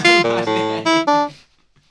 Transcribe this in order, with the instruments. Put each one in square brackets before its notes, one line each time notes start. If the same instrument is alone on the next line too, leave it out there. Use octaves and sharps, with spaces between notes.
[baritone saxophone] F4
A#2
A2
E4
D4